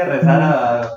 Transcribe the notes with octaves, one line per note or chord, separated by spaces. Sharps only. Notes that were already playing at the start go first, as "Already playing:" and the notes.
E3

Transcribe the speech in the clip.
a rezar, a